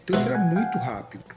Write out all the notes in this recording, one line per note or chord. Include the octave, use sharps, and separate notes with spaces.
B2 G#3 C4 D#4 E5 F#5
F#5 G#5
F5 G5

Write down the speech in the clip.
Então isso era muito rápido.